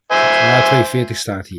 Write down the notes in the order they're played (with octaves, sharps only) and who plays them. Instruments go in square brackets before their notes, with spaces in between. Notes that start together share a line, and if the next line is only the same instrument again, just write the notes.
[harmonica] C5 E5 G#5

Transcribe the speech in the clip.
Is het. Ja, 240 staat hier.